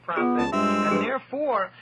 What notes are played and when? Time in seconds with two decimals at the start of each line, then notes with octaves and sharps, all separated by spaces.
0.16 B3 F4 G#4 D5
0.39 C#2 A5
0.52 G2 G#3 C4 E5 E6
0.91 G2 G#4 B4 C5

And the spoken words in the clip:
profit, and therefore